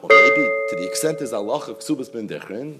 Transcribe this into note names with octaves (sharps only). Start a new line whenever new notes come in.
A4 C#5 D#6 C7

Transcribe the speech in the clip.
or maybe to the extent there's Allah Ksubas Ben Dechrin,